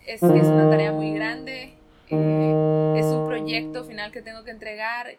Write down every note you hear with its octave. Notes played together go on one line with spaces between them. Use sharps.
F3
D#3
D#3